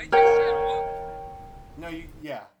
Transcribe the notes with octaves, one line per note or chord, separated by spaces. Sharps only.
A#4 C#5 G5